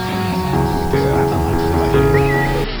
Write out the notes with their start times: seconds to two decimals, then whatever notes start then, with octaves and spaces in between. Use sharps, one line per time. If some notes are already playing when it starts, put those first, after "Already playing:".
Already playing: F#3
0.12 F#3
0.32 F#3
0.53 E2
0.73 E2
0.93 C#3
1.13 E2
1.33 E2
1.53 E2
1.74 E2
1.94 C#3
2.14 C#3
2.34 E2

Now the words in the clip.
Tuitea a Marta de Baile.